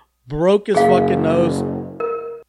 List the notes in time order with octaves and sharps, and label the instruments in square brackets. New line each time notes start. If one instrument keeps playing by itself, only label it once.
[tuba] F#1 [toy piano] G#4 F5
[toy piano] A#4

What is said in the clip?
broke his fucking nose.